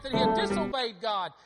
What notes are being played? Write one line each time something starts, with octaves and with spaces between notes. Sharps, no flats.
G2 D3 F#3 A3
A3
G3
B2 G3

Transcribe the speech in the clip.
that he had disobeyed God.